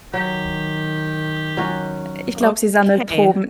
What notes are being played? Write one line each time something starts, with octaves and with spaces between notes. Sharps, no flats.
D#3 F#3 G4
F#3 C#4 F#4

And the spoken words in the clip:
ich glaube, sie sammelt Proben.